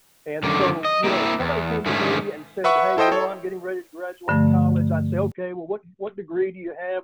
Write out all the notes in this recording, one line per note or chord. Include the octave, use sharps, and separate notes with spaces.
F#2 D3 D#3
D#5
A#3 C4 D4 E4 E5
E2
G#2 D3 D#3 F3 A3 C#4
B4 E5 F#5 C#6
E4 A4 C5 D#5 G5
A4 C#5
G2 D3 F3 A3